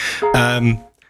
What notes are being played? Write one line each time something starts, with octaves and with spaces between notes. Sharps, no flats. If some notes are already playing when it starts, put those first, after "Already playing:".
G#4 F5 A#5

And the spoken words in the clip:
Um,